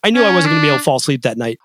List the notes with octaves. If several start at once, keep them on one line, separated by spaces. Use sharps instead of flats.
C#4
D4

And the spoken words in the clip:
I knew I wasn't going to be able to fall asleep that night.